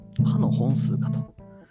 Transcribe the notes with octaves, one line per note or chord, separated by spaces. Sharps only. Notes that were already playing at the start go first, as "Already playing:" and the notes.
B2 D#3 G#3 A3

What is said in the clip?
歯の本数かと。